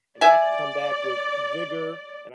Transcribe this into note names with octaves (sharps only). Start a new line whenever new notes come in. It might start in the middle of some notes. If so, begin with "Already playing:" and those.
D5 E5 G#5